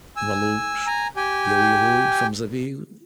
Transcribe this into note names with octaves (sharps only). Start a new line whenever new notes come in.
G#5 E6
G#5 A#5
G4 G5 G#5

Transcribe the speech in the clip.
malucos, eu e o Rui, fomos a Vigo,